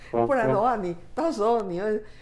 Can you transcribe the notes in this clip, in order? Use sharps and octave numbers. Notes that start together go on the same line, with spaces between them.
A#2
C3